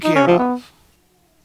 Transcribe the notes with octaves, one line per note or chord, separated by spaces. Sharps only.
D#4
C#4
F3
B3